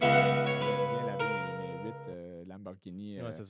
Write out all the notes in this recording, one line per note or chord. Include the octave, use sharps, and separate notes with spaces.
C#2 C#3 G#3 B3 E5
F#5
E5
C#5
B4
A#4